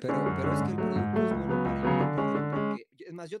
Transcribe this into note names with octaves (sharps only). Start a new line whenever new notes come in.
D3 G#3 C#4
F#2
D3 G#3 C#4
G#2
F#3 A3
G#2
F#3 A3
C#2
C#3 F#3 B3
C#2
C#3 F#3 B3
D3
G#3 C#4
D3
G#3 C#4